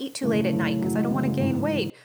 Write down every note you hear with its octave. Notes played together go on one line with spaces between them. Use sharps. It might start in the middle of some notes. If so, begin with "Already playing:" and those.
F#2 A2 C#3 E3 A3
F#2 C#3 E3
F#2 C#3 E3 F#3
G#3
F#2 C#3 E3 G#3
G#3
G#2 E3
E3